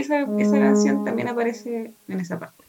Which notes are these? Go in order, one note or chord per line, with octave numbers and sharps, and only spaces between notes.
G#3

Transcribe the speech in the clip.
esa, esa canción también aparece en esa parte.